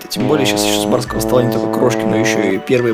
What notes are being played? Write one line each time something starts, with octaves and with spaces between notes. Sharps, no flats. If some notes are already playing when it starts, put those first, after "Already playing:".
G#2
A2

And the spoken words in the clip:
А тем более сейчас еще с барского стола не только крошки, но еще и первые